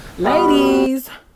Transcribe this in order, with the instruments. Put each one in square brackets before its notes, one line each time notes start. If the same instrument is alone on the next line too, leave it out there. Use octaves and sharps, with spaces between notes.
[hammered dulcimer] B2 G3 B3